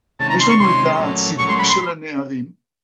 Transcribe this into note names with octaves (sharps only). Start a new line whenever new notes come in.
C3 D#3 G#3 C#4 A5
A#5
C6
C#6
C3 D#3 G#3 C#4 C6
A#2 F#3 A3 C#4
A#2 F#3 A3 C#4 C#6
C6
B5
C6